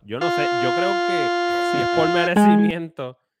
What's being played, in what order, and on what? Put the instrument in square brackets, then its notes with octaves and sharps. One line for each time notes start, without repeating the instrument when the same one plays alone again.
[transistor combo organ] F4
[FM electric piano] G#3 G#5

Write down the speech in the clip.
Yo no sé, yo creo que si es por merecimiento,